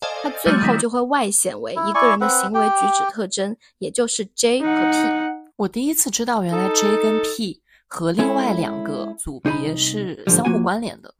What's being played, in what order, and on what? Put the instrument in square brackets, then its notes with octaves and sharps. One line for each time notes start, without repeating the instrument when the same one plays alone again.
[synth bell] A4 C5 D5 D#5 F5 G#5
F3 G3 A3 F#4 C#5 D#7
D#3 G3 A#3 E4
[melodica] E4
E4 D5 G#5 C#6
C4 B4 F#5
G4 G5
[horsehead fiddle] D#4 F#5
[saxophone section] D#4 A4
[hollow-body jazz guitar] G#3 C#4 E4 G#4 A4
C2 D#4 G#4 D#5 B5
G#2 D3 F3 G3
F3 A#3 F#4 G#5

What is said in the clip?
它最后就会外显为一个人的行为举止特征，也就是 J 和 P。我第一次知道，原来 J 跟 P 和另外两个组别是相互关联的。